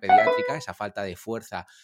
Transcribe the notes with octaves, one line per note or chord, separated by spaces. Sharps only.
F#5
E5
B4